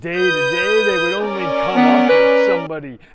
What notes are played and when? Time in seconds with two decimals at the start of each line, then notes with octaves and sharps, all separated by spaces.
0.16 B4 D#6 G6
1.21 C#4 A#4 D5
1.75 B3
2.09 B4